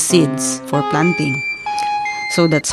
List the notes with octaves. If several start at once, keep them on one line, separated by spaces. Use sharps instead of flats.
C3
G#4
D7
G#5
C7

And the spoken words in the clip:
seeds for planting. So that's